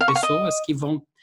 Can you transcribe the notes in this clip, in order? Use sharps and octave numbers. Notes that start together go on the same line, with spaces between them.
F5
C#6
F5
D#5